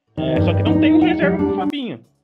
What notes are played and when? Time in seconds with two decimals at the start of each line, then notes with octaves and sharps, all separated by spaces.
0.17 D#3
0.36 G2
0.66 D#4
1.01 F#5
1.22 G3
1.39 D4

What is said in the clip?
é, só que não tem um reserva pro Fabinho.